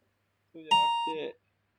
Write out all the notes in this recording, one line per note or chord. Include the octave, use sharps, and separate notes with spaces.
A#5